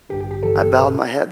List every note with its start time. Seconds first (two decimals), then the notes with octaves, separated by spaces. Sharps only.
0.09 A1 G2 D3 G4
0.20 G4
0.31 G4
0.42 G1 G2 E3 A4
0.59 A4
0.75 B2 B4